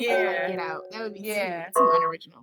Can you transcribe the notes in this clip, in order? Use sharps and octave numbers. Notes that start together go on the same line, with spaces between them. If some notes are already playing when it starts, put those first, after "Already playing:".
F#4 C#5 F#5 G5
B4 E5 C6 C#6 D#6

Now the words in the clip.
much Yeah. like get out. That would be Yeah. too, too unoriginal.